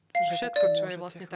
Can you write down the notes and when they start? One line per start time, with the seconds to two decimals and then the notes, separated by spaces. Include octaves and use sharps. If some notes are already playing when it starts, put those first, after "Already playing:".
0.15 F5
0.56 D5